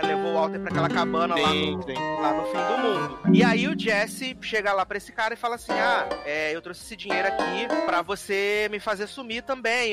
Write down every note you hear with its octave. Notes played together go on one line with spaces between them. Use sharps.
G3 G4
F#2 D3
G3 B3
F#2
D#3 D#5 A#5 C6
D#4 G#4
C5
D#4 G#4 F5 G5
C4 F4 D5 F#5
D3 A#3 B4 D5 D6
F3 G3 A3 C#4 F#4
F#3 G3 B3 C#4
D5
A3 G4
C4 A#4 G#5
D#4 E4